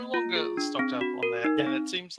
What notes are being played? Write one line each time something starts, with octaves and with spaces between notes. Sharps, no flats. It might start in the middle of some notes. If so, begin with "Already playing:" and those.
Already playing: A#3
F4
G#4
D4
C4
F#4
A#4
D#4
C4